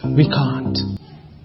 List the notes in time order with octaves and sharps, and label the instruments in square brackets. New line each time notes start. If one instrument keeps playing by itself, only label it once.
[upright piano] C2 [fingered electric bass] C3
[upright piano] G3
C3
[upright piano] C2 [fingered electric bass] G2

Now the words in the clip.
we can't.